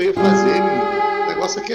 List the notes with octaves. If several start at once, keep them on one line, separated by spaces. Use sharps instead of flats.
G3 F4 G#4